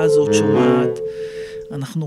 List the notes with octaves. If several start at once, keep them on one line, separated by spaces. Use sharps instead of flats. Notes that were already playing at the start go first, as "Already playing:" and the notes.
Already playing: A4 C5
G#2
B2